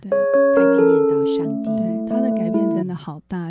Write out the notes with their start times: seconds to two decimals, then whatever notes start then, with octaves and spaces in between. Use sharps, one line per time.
0.12 G#4 C#5
0.34 C#4 C#5
0.57 C#4 A#4
0.78 G#4 A4
1.00 C#4
1.22 C#4
1.45 A3
1.66 A3
1.89 E4
2.11 A3
2.32 A3
2.54 E4